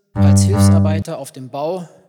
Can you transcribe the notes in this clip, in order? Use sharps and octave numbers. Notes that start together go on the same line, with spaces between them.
G2
G2